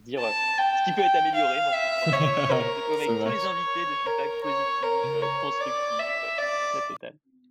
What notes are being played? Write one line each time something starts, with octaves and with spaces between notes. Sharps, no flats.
A5
G5
G5
F5
E5
C#5
A#4
C#5
A#4
C#5
A#4
C#5
D5
E5
D5